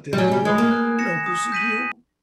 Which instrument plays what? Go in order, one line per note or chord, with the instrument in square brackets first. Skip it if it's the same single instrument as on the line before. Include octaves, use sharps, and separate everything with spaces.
[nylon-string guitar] G3
[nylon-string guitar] F#3 [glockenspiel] G#5
[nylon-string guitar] G3
[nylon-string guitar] G#3 [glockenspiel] B5 D#6 G#6
[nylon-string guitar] A#3
[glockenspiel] F#6
A#6 C#7 E7
D#6
G6 B6 D#7 F#7